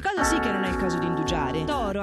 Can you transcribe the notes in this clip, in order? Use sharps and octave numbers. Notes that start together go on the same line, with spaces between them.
B2 C#4 A4